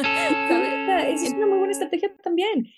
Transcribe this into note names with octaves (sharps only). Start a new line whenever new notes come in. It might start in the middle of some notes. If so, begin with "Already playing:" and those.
C#4 A4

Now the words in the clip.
¿Sabes? Es una muy buena estrategia también.